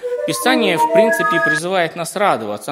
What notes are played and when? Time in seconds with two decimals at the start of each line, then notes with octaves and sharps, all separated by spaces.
0.03 B4
0.17 D5
0.31 C6
0.44 D#4
0.59 A#4
0.73 A#5
0.88 E5
1.08 G#6
1.21 D#6
1.36 G#6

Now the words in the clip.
Писание, в принципе, призывает нас радоваться.